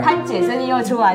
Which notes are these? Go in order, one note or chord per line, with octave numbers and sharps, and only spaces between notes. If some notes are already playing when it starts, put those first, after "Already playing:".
Already playing: B2
F4
F4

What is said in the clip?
潘姐最近又出来。